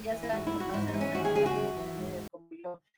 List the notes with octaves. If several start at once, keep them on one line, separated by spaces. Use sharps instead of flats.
E3
E4
G#2 F#4
E4
E3
F#4
G#2 E4
D#4
E3
C#4
D#2 F#4
G#4
C#3 G#4
F#4
F#2
E3
G#2